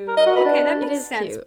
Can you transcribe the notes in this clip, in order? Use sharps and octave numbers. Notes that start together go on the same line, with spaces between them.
A#4
D#5
F#4
B4
D4